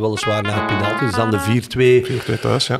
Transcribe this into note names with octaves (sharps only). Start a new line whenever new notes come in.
F#4
G#4
F4
A2 G#3 F#4
F#4
F4
C#4
B3
C#4